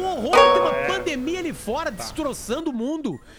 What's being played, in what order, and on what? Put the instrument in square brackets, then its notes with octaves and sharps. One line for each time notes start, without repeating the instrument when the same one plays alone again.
[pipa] B3 A#4 C#5